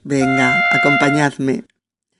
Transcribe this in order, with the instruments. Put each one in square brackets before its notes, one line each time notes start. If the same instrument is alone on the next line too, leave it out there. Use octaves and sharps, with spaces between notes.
[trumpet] F5